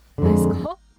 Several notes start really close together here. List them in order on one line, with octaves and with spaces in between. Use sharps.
D3 F2 G#3